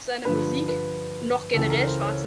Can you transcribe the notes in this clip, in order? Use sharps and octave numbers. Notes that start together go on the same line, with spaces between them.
G2 D3 F3 B4
B4
C#2 C#3 E3 A4
A#4
C5
C#5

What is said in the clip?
seine Musik noch generell schwarze